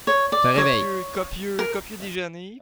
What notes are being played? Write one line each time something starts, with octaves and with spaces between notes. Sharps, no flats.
C#5
D5
C#5
A#4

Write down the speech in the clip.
C'est un réveil. Copieux, copieux, copieux déjeuner.